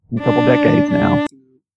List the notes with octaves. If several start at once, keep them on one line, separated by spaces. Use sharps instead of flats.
D4
D4